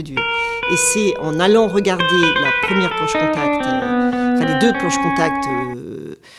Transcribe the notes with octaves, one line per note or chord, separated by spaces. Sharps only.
A#4
B4
C5
B4
C5
B4
A4
A#4
A4
D#4
D4
C4
B3
B3
C4
C#4